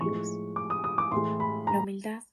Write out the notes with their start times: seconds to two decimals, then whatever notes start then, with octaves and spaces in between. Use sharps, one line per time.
0.01 A2 F3 G#3 C#6
0.56 D6
0.70 D#6
0.84 D#6
0.98 D6
1.12 A2 E3 G#3 C6
1.40 B5
1.67 A#5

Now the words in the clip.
luz. La humildad